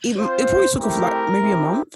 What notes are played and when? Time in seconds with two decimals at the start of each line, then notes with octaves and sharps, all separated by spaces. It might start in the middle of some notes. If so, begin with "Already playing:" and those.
0.19 C4 F4 C5
0.78 A3 C4 E4 G4 A#4
1.39 C4 E4 G4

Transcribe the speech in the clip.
It, it probably took us like maybe a month.